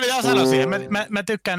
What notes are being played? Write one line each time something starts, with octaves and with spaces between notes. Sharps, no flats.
C3